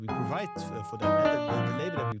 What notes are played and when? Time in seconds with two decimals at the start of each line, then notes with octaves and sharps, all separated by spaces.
0.08 C2 C3 F3 G#4 G#5
0.56 G2 E3
1.02 G2 E3 D#4 D#5
1.25 D4 D5
1.48 C2 A#2 F3
1.96 A#2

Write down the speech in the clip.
we provide for them, eh? the, the, the labor that we